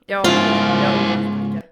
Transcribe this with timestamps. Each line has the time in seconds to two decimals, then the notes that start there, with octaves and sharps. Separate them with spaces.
0.24 G#2 C#3 E4 F4 C5